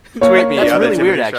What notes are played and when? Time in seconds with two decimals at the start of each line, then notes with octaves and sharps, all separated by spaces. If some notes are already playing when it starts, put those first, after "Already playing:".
0.21 A#3 C#5
0.62 D4